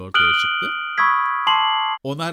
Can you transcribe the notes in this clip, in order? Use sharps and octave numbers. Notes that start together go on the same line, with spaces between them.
D#6 F6 F#6 D7 F#7 G7
B5 C#6 D#6 E6 G#6 B6
A5 C6 D6 C7 F#7